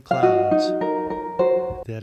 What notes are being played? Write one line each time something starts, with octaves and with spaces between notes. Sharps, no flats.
F5
F#4 D#5
D#4
A#4
A#4
F#4 C5